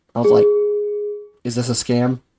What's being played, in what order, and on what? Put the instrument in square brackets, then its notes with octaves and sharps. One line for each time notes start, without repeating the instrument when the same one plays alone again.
[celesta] G#4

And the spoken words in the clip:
I was like, "Is this a scam?"